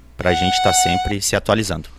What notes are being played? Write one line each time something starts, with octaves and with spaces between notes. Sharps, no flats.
F#5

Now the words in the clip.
pra gente estar sempre se atualizando.